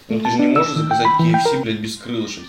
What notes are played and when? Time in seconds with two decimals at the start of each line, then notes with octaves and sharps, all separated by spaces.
0.11 A3
0.25 A5
0.39 D4
0.56 E6
0.76 D#3
0.91 G5
1.05 B5
1.19 E3
1.34 G5
1.45 A#4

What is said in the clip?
Ну ты же не можешь заказать KFC, блядь, без крылышек.